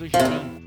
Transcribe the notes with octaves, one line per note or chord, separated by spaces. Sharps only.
F3
C3
E2